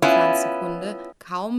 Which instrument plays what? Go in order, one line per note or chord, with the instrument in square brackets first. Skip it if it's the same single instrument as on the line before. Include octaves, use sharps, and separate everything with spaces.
[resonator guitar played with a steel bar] B3 C#4 E4 F4